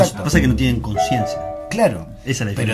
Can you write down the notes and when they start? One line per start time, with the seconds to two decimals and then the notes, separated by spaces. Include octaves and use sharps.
0.33 C#2 G#2
0.94 G#4 E5 F#5
1.16 D#4 D5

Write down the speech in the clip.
Exacto. pasa que no tienen conciencia. Claro, Esa es la pero